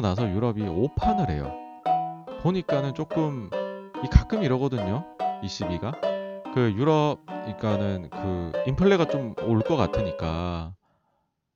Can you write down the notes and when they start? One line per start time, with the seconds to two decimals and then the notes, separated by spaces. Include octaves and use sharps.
0.18 F#3 D#5 F5
0.60 B3 D#4
1.02 F#3 E5 F#5
1.44 B3 D#4
1.86 E3 E5 F#5
2.27 A3 C4
2.69 E3 D5 E5
3.10 A3 C4 C#5 D#5
3.52 G3 C5 D5
3.94 B3 D#4
4.32 F5
4.36 G3 D5 E5
4.78 B3 D#4 D#5 F5
5.19 G3 E5 F#5
5.62 C4 D#4 D#5 F5
5.93 F5
6.03 G3 D5 E5
6.45 C4 D#4
6.86 D#3
7.28 F#3 A3 D4
7.70 D#3 C#5 D#5
8.12 F#3 A3 D4
8.54 F3 C5 D5
8.82 C#5 D#5
8.96 G#3 B3 D4
9.09 C#5 D#5
9.37 F3 A#4 C5
9.60 C#5
9.65 A#4 C5
9.79 G#3 B3 D4
9.93 B4 C#5
10.21 G3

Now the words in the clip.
나서 유럽이 오판을 해요. 보니까는 조금 이 가끔 이러거든요. ECB가 그 유럽 그러니까는 그 인플레가 좀올것 같으니까